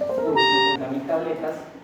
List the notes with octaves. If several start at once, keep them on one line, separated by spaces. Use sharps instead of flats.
D5
C5
A#4
A4
G4 A#5
G4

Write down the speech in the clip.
con 50.000 tabletas,